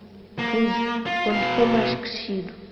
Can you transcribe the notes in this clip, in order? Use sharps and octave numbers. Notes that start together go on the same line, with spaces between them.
A#3
F4
B2 F5